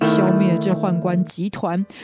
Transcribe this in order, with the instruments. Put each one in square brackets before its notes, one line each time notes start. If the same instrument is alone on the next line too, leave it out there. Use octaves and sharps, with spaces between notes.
[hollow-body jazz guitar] D#3 A3 E4